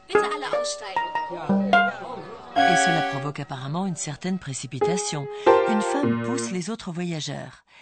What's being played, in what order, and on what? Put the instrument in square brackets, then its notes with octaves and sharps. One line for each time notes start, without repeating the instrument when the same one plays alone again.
[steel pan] G#4
D5
A#5
A#5
G3
F5
[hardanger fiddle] C#4 G4 [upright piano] F5 [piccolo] F#5 [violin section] G#6
[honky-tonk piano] G#4
F4 G4 A#4 C5 G5 A5
A#2